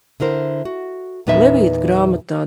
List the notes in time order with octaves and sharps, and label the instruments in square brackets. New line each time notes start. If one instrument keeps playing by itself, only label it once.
[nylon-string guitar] D3 E4 A#4 C5
F#4
E2 A#2 B3 D#4 B4 E5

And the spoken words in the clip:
Levīta grāmatā